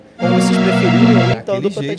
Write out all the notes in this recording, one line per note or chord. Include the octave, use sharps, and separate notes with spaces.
B2 F#3 A#3 F5
E5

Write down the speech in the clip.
como vocês preferirem aí. Então a Daquele dupla tá jeito.